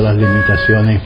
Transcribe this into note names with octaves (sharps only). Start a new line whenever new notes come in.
C#5 G#6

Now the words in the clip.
las limitaciones